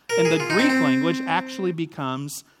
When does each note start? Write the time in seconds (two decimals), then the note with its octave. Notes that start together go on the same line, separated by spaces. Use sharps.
0.10 A#4
0.25 G#4
0.40 F4
0.50 D#4
0.59 C4
0.69 C4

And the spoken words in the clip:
in the Greek language actually becomes